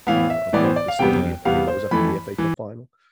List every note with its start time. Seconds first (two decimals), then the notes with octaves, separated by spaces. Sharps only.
0.07 A2 E3 B3 F5
0.30 E5
0.53 A2 E3 B3 D5
0.64 C5
0.76 D5
0.88 F5
0.99 E2 C3 G3 B3 G5
1.45 E2 C3 G3 B3 F5
1.68 C5
1.91 F2 E3 A3 B5
2.38 E3